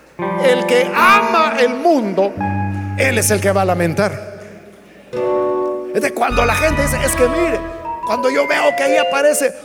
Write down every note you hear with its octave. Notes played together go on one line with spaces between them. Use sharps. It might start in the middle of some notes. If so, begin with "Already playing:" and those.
F3 G3
A3 A#3 A#4
G2 G#5
B3 D4 F#4
F#1 D4 D#6
E1 D2 D#5 B5
E4 C#5
A#5
B5
C#5
C7
B6
F5
C5
F7
A4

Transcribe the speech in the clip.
el que ama el mundo, él es el que va a lamentar. Es de cuando la gente dice, es que mire, cuando yo veo que ahí aparece